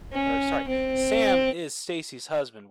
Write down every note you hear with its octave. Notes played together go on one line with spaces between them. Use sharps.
C#4
C4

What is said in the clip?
or sorry, Sam is Stacy's husband.